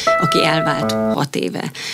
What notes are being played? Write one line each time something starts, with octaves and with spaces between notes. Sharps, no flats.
E5
A2